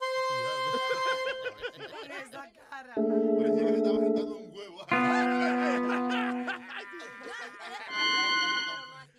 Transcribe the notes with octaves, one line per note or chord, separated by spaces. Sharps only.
C5 C6
A3 A#3 D4 G#4 A4 E5
B3 F4
C6 F#6